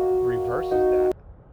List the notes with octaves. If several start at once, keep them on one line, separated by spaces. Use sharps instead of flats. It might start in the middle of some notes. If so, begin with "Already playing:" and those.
Already playing: A#3 F#4 D#5
D#4 F#4 D#5